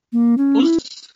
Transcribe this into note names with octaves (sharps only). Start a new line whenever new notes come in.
A#3
C#4
E4